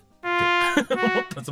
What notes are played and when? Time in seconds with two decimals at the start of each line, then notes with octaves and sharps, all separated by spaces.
0.25 F4
0.96 F#4